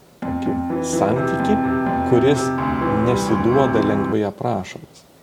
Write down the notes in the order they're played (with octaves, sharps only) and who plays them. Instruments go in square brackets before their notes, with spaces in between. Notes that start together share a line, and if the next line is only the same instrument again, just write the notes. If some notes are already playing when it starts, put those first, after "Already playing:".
[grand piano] F2
F2
E3
E3
C3
F2
C3
F2
C3
C3
D2
E3
G3
D2
C3
E3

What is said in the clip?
tokį santyki, kuris nesiduoda lengvai aprašomas.